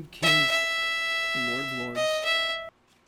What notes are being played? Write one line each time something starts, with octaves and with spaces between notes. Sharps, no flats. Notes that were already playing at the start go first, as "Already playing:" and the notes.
E5
E5
D#5
E5